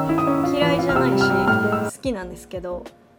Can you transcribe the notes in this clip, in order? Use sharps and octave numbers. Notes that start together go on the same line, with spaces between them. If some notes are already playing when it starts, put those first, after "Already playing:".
Already playing: D#3 C#4 E6
E4
D#6
C#4
F4
E3
F4
F6
C3 E6
G3
F6
G3
A2 F6
G#3
E6